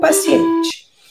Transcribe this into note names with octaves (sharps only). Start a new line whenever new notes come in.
G4
E4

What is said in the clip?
paciente.